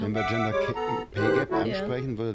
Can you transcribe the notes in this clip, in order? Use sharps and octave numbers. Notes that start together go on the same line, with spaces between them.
E5 F#5 D6 E6
G3 G#3 C#5 D6
B3 A4 A#5
G#2 D#3 E3 G4 C5 F#6
D3 F#3 A3 E4 F#4
G#4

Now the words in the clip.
haben. Wenn wir Gender Pay Gap ansprechen, ja. würde